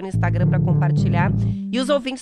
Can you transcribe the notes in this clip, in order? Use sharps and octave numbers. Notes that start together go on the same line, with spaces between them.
A1
D3 F3
D3
A1 G3
A1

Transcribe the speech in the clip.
no Instagram para compartilhar. E os ouvintes